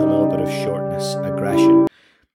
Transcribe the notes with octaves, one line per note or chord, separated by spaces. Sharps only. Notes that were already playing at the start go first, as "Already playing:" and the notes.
Already playing: C#3 G3 D#4
E4